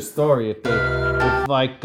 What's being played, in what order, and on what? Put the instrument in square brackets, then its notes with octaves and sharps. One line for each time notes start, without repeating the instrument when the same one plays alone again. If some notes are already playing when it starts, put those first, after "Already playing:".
[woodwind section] C#2 C3 F6 [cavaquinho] B4 F5
[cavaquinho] G4 A5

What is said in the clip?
story if they if like